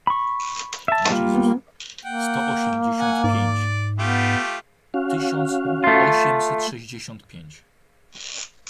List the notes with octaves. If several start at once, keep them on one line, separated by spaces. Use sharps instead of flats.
B5 C#6
E5 A5
G3 A#3 F4
A#3 F#5 G5
F#5 G#5
G#2 D5
A3 B3 F4 G4
C#4 F#4 F5
A3 F4